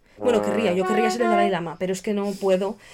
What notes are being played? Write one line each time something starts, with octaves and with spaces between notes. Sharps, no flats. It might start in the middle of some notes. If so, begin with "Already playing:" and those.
G#2
F#4
F4